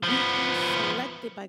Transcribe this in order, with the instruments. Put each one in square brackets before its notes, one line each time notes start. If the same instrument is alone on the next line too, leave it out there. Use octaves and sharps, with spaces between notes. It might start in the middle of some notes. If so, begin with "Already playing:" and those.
[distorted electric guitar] F3 B3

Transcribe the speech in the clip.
We've been selected by